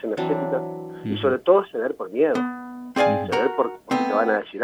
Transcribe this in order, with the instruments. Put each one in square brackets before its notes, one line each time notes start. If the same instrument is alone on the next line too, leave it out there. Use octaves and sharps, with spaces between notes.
[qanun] E3 F#3 C4 D4
[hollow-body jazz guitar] B3
C4 G#4 D5 F5 G#5
F#4 A#4
A3 B3 C4